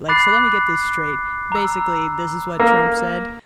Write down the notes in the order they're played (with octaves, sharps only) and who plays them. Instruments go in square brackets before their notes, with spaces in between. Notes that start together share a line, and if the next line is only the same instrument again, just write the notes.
[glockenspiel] B5 D6 F#6 A6 C7
A#5 E6
[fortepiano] A#3